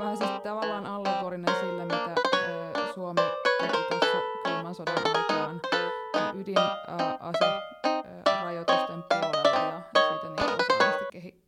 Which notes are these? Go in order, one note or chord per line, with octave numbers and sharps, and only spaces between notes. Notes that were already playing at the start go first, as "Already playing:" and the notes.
Already playing: G#4 A#4
G3 C4
E3
G3 C4
F#3 A#4 C5
A#3 D4
B4
C5
F#3 B4 C#5
A#3 D4
E3 C5 D5
B4 C#5
A3 C#4
B4
A#4 C5
A#4
E3 A4 B4
A3 C#4
F3 B4
A#4
A4
G#4 A#4
G#3 B3 D#4
C5
F3 A4 B4
G#3 B3 D#4
G3 D#5 F5
C4 D#4
E5
G3 D#5 F5
C4 D#4
G3 D5 E5
C4 D#4 C#5 D#5
G3 F5
E5
D#5
D5 E5
C4 D#4
D#3 C#5 D#5
G#3 B3 D4
A#4
B4
C5
D#3 B4 C#5